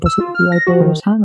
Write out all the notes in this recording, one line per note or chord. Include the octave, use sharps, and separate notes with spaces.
E6
F4
F6
A#6
F#4
D#3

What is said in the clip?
positiva y poderosa